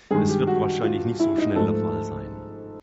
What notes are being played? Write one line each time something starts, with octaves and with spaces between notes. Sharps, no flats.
G2 D#3 G#3 G#4
G4
F#4
F4
E4
D#4
G#2 F3 A3 A4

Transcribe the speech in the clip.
es wird wahrscheinlich nicht so schnell der Fall sein.